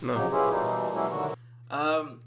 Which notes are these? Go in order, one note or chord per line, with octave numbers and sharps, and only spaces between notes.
F2 C#3 F#3 D#4 G4
B3 C#4 E4 F4 G4 G#4
B2 E3 G3 A#3 D#4
E3 F#3 G#3 A#3 C#4 E4
D3 D#3 F#4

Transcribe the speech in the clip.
Nej. Um,